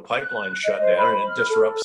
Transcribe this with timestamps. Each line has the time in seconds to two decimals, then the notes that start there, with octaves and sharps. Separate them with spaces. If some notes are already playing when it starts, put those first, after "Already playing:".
0.19 F#6
0.65 D#5
0.81 C5
0.98 B5
1.28 F6
1.50 A4